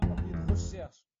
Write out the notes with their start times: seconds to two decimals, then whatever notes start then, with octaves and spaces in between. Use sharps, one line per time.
0.02 F2
0.18 F2
0.33 E2
0.48 F2